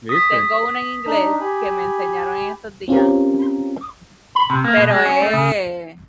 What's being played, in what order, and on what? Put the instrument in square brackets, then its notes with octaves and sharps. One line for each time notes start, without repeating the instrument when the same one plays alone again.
[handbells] D#6 B6
[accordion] D4 D#4
G4 G#5 B5
[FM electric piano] C4 C#4 F4 G4 A#4
[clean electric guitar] B5
C3
A#3
B2
G#3
C#4
A3
C#3